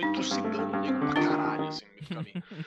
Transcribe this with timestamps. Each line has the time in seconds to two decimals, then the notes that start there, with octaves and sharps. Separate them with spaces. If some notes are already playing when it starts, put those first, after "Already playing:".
0.03 G2 D#4
0.17 C4
0.31 G2
0.44 A3
0.59 G2
0.73 G2
0.88 C4
1.01 D3
1.16 D#3 D4 F4
1.30 D#3
1.45 D#3
1.59 D#3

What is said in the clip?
e trucidando o nego pra caralho, assim, no meio do caminho.